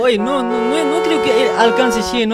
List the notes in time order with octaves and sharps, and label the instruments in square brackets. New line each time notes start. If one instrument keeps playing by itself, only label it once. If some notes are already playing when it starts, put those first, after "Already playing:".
[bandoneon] F#3
[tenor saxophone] A4
A#4